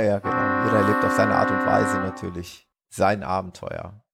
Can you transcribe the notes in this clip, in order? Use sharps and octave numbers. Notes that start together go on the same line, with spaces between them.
C4 D4 F#4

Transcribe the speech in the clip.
Ja, ja, genau. Jeder erlebt auf seine Art und Weise natürlich sein Abenteuer.